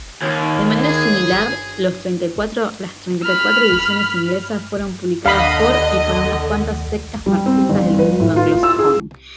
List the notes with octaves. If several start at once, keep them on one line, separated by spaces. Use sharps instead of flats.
D#2
G#4
B5 F6
D#2 D3 D#5 F5 B5
G3
C4
G1
B4
A2
F4
E6
G#4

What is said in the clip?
De manera similar, los 34, las 34 ediciones inglesas fueron publicadas por y para unas cuantas sectas marxistas del mundo anglosajón,